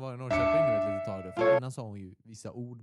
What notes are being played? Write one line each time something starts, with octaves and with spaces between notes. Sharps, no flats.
D4 E5 C#7
F4 A4 C#5